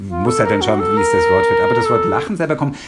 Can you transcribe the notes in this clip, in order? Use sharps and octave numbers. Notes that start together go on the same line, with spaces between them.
F4
A4
A#4
F#4
A4
A#4
A4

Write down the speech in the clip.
muss halt dann schauen, wie es das Wort wird. Aber das Wort Lachen selber kommt.